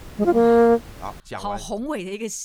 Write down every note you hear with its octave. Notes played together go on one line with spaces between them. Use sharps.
G#3
F4
A#3